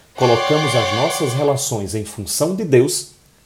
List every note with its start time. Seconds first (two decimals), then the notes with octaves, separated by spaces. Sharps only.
0.18 C#5 D5 F#5 G5 C6 D6